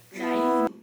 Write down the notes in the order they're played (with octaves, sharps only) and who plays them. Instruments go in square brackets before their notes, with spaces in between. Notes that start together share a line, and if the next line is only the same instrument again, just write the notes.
[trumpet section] B3 E4